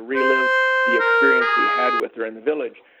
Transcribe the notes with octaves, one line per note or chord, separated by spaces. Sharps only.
C5
A#4
G#4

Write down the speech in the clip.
relive the experience he had with her in the village.